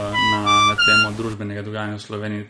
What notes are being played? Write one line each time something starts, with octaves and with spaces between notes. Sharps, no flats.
B5
D6
F6